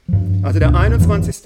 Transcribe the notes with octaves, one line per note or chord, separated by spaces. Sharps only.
G2 F3
C#2 G2 B2
G#1 F2 D#3 E3